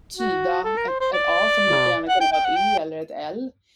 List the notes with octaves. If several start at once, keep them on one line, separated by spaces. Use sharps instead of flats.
F#4
A4
A#4
C5
C5
D5
F#5
G5
G5
F#5
G5